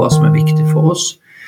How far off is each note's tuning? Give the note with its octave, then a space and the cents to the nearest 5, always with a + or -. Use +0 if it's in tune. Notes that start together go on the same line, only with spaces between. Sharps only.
D#3 -10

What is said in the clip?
hva som er viktig for oss